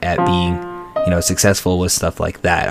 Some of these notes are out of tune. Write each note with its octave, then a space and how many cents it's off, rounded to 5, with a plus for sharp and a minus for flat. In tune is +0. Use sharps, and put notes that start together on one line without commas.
F3 +15
D#5 +5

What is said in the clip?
at being, you know, successful with stuff like that.